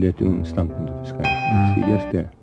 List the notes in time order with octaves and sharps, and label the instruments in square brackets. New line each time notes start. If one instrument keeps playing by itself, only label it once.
[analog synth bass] E2
C3
[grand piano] G5 D#7
[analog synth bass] B1 [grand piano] D4